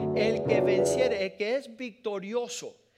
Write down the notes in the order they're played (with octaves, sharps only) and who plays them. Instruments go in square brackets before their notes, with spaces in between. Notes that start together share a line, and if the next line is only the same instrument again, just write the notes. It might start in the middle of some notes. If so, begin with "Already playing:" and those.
Already playing: [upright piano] F#2 D3 F#3 A3 C4
[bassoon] E2
[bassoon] F#2 [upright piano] C#3 F#3 B3 D4 F4
[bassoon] E2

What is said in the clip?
el que venciere, el que es victorioso.